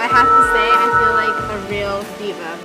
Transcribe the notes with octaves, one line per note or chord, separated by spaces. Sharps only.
A#4 E6 F#6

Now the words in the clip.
I have to say, I feel like a real diva.